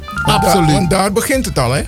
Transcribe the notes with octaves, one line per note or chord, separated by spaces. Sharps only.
D#6
F6
A5
G5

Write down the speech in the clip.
Want daar- Absoluut. want daar begint het al, hè?